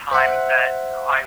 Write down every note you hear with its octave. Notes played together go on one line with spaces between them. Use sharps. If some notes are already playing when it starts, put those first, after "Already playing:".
C5 E5 F#5 F#6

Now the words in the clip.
time that I